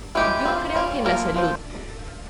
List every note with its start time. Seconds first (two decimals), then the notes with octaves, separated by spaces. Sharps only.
0.15 E3 G#3 C#4 G4
0.45 C4 F4 C5
0.75 G3 C#4 F4
1.05 F3 A#3 F4 A#4
1.36 F3 C4 F4 C5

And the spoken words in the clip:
Yo creo que en la salud